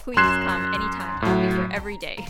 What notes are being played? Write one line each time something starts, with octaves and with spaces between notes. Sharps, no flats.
F#2 C6 F#6 G#6 C7 E7
A2 F#3